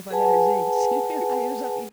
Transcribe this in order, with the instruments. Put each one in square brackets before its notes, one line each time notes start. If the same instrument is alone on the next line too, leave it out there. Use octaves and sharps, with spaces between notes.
[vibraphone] G#4 B4 F#5 G#5 A5